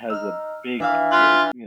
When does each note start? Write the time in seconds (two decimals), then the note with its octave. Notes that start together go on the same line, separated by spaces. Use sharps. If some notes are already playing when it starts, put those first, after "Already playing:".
0.10 D#4 E6 F6
0.80 E3 D4 E5 F5
1.12 F4 F#6 B6